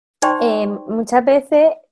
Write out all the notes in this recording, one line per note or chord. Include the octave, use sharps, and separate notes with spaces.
D#4 C5 D5 G5 C6 C#6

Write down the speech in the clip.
eh, muchas veces